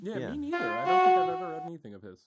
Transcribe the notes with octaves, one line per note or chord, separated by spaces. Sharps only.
F4
F#4